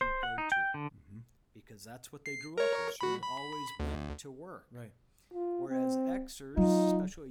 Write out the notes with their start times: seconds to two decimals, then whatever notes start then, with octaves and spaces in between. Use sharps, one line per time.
0.01 C5
0.23 F#5
0.38 D#4
0.52 G5
0.74 D3
2.26 C7
2.58 A#4 C#5
3.01 F#4 B5
3.22 B5
3.80 D2
5.34 F4
5.68 C4
6.57 F#3 D#4 F4